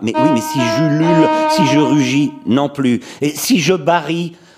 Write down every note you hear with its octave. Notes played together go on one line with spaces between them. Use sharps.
D#4
E4
D#4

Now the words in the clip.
Mais oui, mais si j'ulule, si je rugis, non plus. Et si je barille,